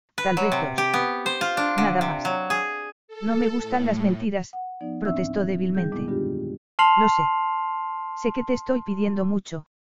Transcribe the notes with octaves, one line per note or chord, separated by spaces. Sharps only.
B4
F#3
C3
G4
B3
C5
F4
D4
D3
C3
F#3
G#4
A4
A2
F#5
F3 B3 D#4 D5
D#2 A2 C4 D4 E5 E6
G3 G#4 G6
F2 A#2 D#3 G#3 B3 E4
G2 D3 D4 F4 G4
A5 C6 F6 C7 F7 F#7